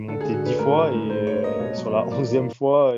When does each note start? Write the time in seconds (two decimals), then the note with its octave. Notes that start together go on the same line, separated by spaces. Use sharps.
0.08 D3 A4
0.21 D3 G#4
0.34 F#4
0.42 D3 B4
0.59 A2 A#4
0.76 A3
0.93 A2
1.10 A2 C5
1.27 A2 C#5
1.43 A#3 D#5
1.60 B2 C#5
1.77 F#3
1.95 A#3
2.12 E3 D5
2.28 A#3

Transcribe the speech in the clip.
monté dix fois et euh, sur la onzième fois,